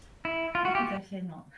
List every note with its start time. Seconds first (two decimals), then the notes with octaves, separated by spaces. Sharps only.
0.25 E4
0.55 F4
0.65 F#4
0.75 G4